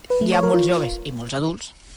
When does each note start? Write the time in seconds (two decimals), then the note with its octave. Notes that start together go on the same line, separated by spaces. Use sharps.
0.10 B4
0.21 A3
0.32 C#5
0.43 A#4
0.54 F4